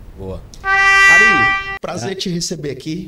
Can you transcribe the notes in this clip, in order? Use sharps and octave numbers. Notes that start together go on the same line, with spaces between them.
G4